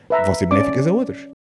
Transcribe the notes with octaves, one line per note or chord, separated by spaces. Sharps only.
B4 E5 A#5
C#4 D5 D6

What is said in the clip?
vão ser benéficas a outros.